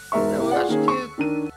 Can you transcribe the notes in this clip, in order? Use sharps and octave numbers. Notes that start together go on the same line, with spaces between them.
E1 G#2 A#4 E5 C#6
C3 E4 G4
F4 G#4 D5 F#5
D#3 A#3 C#4 G#4
C#6
D#3 D4 A#4 D#7